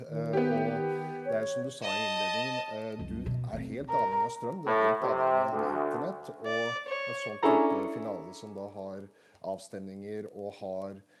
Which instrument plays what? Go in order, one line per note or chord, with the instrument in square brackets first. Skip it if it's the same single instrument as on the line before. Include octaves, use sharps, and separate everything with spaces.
[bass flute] D#3
[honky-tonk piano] B3 G4
[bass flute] C#5
[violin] D#5 A5
[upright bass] C2 F#2
B2
A3 C4
[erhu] A#4
[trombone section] A2
C3
D2
[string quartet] D5
C#5
[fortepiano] C#4 D4 E4 G#4 A4 A#5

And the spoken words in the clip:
Eh, og det er som du sa i innledningen, eh, du er helt avhengig av strøm, du er helt avhengig av internett. Og en sånn type finale som da har avstemninger og har